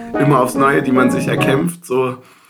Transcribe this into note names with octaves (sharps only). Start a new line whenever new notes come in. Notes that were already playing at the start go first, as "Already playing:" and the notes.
Already playing: A#3
D#4 G#4 D#5 F#5
A#3 C#4 G#4 C#5
G#3 C#4 G#4 C#5
F3
D#3
C#3
C3 G#3 D#4 F#4 C#5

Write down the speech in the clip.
Immer aufs Neue, die man sich erkämpft, so